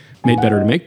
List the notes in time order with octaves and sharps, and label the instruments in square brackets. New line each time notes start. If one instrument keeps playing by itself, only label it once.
[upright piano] G#2 E3 G#5
F#5
D#5